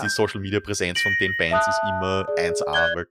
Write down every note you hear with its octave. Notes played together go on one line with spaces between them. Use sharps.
G6
A#6 D7 F#7
E5 A5 D#6 F#6
G#4 D5
D5 F#6 G#6 G7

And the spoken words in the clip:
die Social Media Präsenz von den Bands ist immer 1A, weil